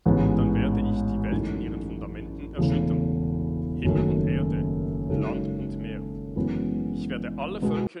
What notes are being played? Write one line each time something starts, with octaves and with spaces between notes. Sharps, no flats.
A1 G#2 E3 G#3 B3
F#2 E3 A3 D#4 F#4
E1 E2 C#3 E3 A3
F#1 F#2 D#3 A3
F#2 C#3 G#3 D#4 A4
F#2 E3 G#3 B3
B2 G#3 B3